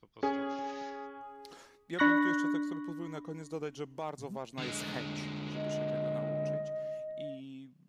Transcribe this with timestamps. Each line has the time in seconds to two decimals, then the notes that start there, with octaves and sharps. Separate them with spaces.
0.23 C#4 G#4
1.99 D4 B5 C#6 F#6 A#6
4.58 D3 G#3
5.54 D#5